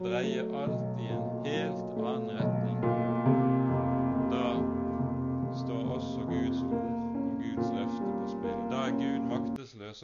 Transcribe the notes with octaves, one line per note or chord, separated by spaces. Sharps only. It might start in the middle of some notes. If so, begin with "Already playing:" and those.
Already playing: F#3
A3
B1
A#2
F#3
A3
B1
A#2
C3
F1
F1
F2
C3
F1
F1
F2
A#3
C#4
A#2
G3
A#3
C#4
A#2